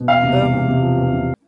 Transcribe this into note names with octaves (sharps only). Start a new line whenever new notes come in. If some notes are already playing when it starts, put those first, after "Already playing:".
Already playing: B2
E2 F5
C3
E2
E2
C3
F3
E2
C3